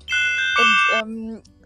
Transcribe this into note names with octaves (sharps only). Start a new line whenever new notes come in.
F#6 C7 E7 G7
G6
D6 C#7 E7 F7 G7